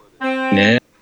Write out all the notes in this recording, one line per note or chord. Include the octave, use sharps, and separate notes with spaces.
C4